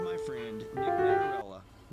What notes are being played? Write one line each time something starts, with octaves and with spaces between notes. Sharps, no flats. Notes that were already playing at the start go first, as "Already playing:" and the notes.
Already playing: A4
G4
F4
F#4
G4